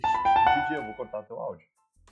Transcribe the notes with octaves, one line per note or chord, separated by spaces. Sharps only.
A5
B5
G5
A5
F#5